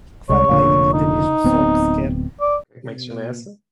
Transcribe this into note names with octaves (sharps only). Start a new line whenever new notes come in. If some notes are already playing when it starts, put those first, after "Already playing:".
C2 G#3 C#5
F1 A#2 D3
D#4
D1 B3 C4
D5